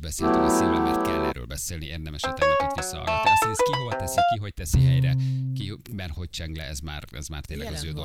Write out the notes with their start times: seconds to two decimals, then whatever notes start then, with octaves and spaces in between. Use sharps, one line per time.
0.21 F#3 A3 B3 E4 G4
2.24 C4
2.42 C#5
2.60 C#4
2.78 F#3
3.07 A3
3.26 A5
3.42 A4
3.59 B4
3.73 B5
3.92 C3
4.18 F5
4.74 C3